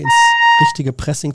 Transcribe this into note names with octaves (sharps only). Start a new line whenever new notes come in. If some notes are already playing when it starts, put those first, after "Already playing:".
A#5